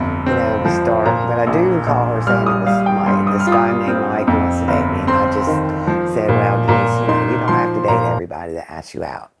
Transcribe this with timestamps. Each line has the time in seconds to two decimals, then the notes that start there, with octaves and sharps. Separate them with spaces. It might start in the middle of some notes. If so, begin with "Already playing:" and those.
Already playing: G1 F2
0.26 C4
0.66 F3
1.06 A#2 A#5
1.47 A#1
1.87 A#1
2.27 G3 F6
2.46 D#6
2.66 G3 F5
2.86 G5
3.06 G2 C6
3.27 D#6
3.40 F6
3.47 F4
3.52 D#6
3.87 C4
4.28 F2
4.68 G1
5.07 C4 C6
5.47 D#3
5.87 F3
6.29 A#2
6.68 A#2 A#5
7.08 D#4 C6
7.48 F3 C6
7.88 A#2 A#5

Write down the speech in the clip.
you know it was dark, but I do recall her saying it was Mike, this guy named Mike who wants to date me, and I just said, "Well, Denise, you know you don't have to date everybody that asks you out.